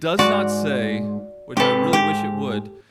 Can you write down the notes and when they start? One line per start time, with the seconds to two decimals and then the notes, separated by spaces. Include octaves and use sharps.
0.19 G#2 F#4 D5
1.57 G#2 C3 G4 A4 B4
1.93 G#2 G4